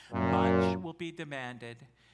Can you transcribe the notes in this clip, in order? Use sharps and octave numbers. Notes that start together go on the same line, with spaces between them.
F#2 A#2